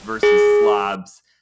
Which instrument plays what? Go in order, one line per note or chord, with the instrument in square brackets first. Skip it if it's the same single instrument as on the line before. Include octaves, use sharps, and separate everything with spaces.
[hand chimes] G#4